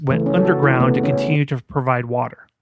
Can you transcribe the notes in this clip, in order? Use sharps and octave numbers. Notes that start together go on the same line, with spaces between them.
C#3 E3 A3
C#4
A4
F#4
E4
C#3 A3 B3
C#4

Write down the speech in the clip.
went underground to continue to provide water.